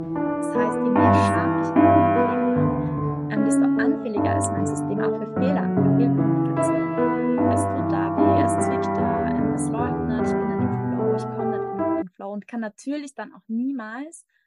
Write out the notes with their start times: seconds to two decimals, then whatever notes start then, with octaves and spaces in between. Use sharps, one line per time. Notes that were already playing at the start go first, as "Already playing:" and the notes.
Already playing: E3
0.16 D4
0.55 B3
0.95 G2
1.35 E3
1.76 G2
2.16 B3
2.56 D2
2.96 D3
3.36 C#4
3.76 A3
4.16 G2
4.56 D3
4.97 A3
5.36 F#3
5.77 C#3
6.17 E3
6.57 E4
6.97 B3
7.38 G2
7.78 E3
8.18 G2
8.58 G3
8.97 E2
9.38 D3
9.78 E2
10.19 G3
10.58 B2
10.99 A3
11.39 G4
11.79 E4